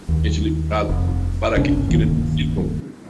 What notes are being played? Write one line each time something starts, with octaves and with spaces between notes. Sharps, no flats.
D#2
F1
F#1 C2 C#4 D4
D1 G1 D#3 A#3